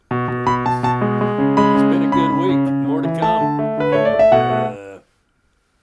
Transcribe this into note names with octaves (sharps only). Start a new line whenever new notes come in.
B2
B2
B2 B5
B2 A5
B2 A5
G#3
G#3
C#3
G#3 B5
C#3
G#3
C#3 B5
C#3
C#3
C#3
C#3
E3
A3 A5
D3
A3
D3 B4
A3 C#5
D5
A3
E5
B2 F#5
A3